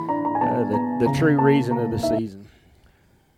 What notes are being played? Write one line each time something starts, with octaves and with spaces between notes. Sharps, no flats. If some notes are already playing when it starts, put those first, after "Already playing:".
Already playing: E3 B5
D4 A#5
A#5
G#5
B3 A5
B3 A#5
C#3 A#5
A#3 A5
A#3 A#5
D#4 E5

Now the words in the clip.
uh, the the true reason of the season.